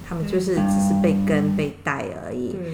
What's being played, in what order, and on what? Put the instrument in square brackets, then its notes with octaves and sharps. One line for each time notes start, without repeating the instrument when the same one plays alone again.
[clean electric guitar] G2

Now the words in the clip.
他们就是只是被跟被带而已，